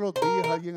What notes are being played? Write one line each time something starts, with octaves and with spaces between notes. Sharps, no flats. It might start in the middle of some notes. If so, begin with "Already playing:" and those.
C5
A#4
A#4